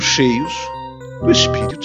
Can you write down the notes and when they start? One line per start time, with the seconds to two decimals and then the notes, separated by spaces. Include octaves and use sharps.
0.02 A#5
1.21 E2 B2 G4 D#5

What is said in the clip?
cheios do Espírito